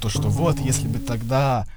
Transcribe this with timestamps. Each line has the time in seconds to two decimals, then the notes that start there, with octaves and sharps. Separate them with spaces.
0.15 G2 D3 C4
0.36 C#4
0.57 G2 D3